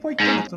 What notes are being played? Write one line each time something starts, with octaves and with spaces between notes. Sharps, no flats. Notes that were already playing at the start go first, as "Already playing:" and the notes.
G#2